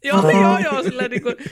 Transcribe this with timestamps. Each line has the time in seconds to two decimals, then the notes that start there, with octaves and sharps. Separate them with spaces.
0.12 G3
0.23 D#3
0.33 G3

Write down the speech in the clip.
joo, joo, joo, silleen niin kuin